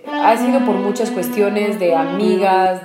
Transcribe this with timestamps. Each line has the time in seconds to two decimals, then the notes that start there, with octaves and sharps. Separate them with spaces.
0.08 D4
0.40 B3
1.00 B3
1.62 A3
1.91 C#4
2.23 F#3